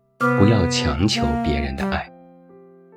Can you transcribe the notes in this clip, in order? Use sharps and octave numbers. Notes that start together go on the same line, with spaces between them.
C3 B3 D6 F6
A#3
G3